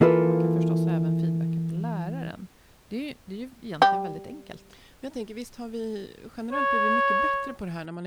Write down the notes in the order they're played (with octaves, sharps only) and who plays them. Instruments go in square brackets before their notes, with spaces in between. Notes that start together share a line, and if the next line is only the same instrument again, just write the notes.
[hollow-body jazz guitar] E3 A#3 F4 A4 B4
[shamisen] G3 G4
[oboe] C#5